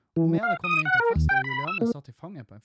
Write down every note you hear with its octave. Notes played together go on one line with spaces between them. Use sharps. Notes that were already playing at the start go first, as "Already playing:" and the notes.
E3
F5
D#6
F#5
A#4
D#2
G5
B5
E6
A#3